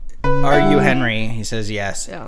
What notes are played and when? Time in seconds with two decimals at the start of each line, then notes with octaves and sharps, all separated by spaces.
0.24 C#3 B4
0.51 E4 E5 F#5
0.63 G3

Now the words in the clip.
"Are you Henry?" He says, "Yes." Yeah.